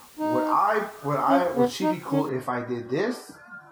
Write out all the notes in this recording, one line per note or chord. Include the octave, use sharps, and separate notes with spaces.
D#4
C#4
B3
D#4
C#4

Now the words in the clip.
Would I? Would I? Would she be cool if I did this,